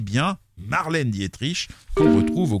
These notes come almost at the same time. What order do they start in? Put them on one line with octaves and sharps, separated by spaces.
G4 D#4 A#3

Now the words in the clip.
bien Marlène Dietrich qu'on retrouve aux